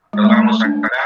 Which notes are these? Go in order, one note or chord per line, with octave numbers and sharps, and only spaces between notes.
G#3
A3
D4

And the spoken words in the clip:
Tocamos acá.